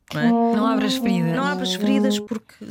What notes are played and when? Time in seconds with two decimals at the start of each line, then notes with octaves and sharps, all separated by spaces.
0.22 A#3
0.61 C4
1.01 A#3
1.40 F#3
1.79 G#3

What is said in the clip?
Não é? Não abras feridas. Não abre as feridas porque.